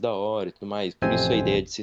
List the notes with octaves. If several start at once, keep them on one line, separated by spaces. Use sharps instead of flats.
A1 F2 C3 C4 C5 G#5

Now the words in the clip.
da hora e tudo mais. Por isso a ideia de ser